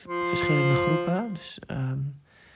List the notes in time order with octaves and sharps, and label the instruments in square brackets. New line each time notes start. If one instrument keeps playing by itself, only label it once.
[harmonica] F3 C5